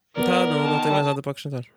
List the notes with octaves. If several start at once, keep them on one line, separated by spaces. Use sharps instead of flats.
B3 A#4 B4 D5
D#3 A5